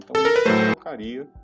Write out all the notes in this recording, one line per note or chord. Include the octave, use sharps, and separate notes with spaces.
A4
A#4
B4
A2 F#3 A3 C5